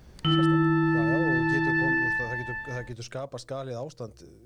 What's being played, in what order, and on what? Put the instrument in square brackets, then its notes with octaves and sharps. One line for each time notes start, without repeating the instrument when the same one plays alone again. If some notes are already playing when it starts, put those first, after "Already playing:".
[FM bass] D#3 [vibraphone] E4 [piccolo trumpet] A5